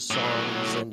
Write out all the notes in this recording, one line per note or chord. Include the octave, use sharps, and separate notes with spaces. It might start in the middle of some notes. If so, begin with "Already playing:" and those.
A2 F#3